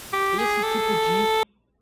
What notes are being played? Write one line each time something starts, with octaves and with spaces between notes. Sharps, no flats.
G4
G#4
A4